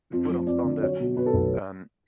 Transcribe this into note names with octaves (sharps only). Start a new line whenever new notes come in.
F2 F4
F3
F2 D5
D3
F#3 C#5
B2
B2 B4
A4
B1 B4